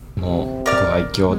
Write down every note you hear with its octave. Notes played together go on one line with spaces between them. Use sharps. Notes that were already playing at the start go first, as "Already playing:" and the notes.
C3
A#4 D5 F6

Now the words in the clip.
もうご愛嬌うん。